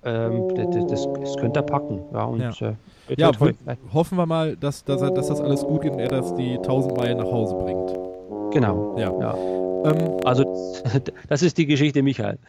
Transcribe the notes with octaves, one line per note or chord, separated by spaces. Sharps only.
F#3
F3
C#3
C#3
D3
F#3
D3
C#3
F#2
F2
F#2
G#2
G#2
F#2
F#2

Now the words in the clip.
Ähm, das, das, das, könnte er packen. Ja, und, ja. Äh, ja hoffen wir mal, dass, dass, er, dass das alles gut geht und er das die 1000 Meilen nach Hause bringt. Genau. Ja. ja. Ähm, also das ist die Geschichte Michael.